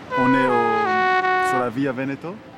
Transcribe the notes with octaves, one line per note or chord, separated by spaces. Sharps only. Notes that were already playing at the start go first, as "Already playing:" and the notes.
B4
G#4
F#4
F#4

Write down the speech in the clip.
on est sur la vie à Veneto.